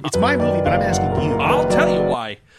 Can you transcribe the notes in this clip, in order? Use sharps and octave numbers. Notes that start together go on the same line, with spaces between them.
F#2 B4
D#3 D5
F#1 F5
F#2 F#5
A#4
F#1
A#4
D#3
B4
F#3 D5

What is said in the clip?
It's my movie, but I'm asking you. I'll tell you why.